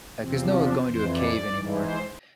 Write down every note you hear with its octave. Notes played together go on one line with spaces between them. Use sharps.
E2 C3 F3 C4
D4
F2 E3 C5
D5
G#2 E3
C5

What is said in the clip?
Like, there's no going to a cave anymore,